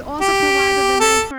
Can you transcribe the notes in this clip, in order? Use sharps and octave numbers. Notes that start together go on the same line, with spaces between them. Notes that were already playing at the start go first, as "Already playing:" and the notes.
G4
A4